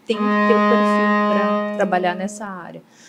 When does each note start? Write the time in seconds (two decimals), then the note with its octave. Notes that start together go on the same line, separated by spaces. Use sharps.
0.17 G#3 D#5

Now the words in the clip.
tem que ter o perfil para trabalhar nessa área.